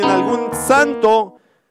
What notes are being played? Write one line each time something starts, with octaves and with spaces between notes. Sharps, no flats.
C#3 B3 D#4
A#3
D#2
A#3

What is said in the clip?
en algún santo,